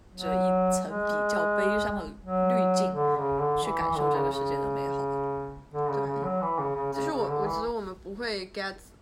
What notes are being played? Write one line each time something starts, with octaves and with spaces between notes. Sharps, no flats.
F#3
G#3
F#3
D3
C#3
D3
E3
E3
E3
D3
C#3
C#3
D3
C#3
C#3
F#3
E3
C#3
C#3
C#3
C#3
D3
E3